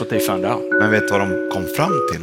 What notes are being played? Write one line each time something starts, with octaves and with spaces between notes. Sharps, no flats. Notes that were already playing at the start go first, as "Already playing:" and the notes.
Already playing: D#4 F#4 C#5
D#4 F#4 C#5
D#4 F#4 C#5 F#6
D#4 F#4 C#5
F4 G#4 B4 D#6